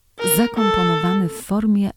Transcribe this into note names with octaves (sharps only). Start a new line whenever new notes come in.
A#4
A4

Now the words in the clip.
zakomponowany w formie